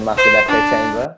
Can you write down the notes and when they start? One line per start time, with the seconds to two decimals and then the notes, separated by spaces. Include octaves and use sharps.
0.17 C5
0.48 D4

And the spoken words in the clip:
massive echo chamber.